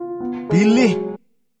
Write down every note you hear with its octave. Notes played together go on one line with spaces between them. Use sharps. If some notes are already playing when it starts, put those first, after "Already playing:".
Already playing: F4
B3
G#3
F#3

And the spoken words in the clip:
Bilih